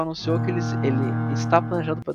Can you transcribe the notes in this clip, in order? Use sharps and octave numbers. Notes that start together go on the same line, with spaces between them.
A#2 D#3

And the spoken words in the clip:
anunciou que eles, ele está planejando para